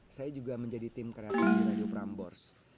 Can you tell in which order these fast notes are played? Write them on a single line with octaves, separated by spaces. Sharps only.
G4 A#3 E4 G3 A3